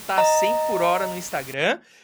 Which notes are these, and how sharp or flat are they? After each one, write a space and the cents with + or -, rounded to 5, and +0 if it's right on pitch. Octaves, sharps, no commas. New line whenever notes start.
D#5 +0 A#5 -5